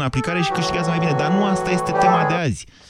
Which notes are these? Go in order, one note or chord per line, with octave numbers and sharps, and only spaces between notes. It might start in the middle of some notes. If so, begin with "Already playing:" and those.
A4
G#4
G4
A2 E3 F#3 F#4
G3 G4
A4
G#3 G#4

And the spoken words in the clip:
aplicare și câștigați mai bine. Dar nu asta este tema de azi.